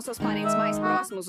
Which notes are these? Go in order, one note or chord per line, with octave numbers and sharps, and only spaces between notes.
D#3 G#3 D#4
E5
F#4